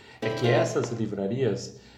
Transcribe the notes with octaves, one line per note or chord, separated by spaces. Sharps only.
D3 C4 E4
A3 C4 D4 F4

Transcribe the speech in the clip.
é que essas livrarias